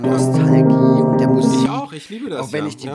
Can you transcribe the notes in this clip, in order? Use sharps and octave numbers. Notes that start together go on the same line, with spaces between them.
C3
C3
D#3
C3
A#3
C3
C3
C3
C3
A#3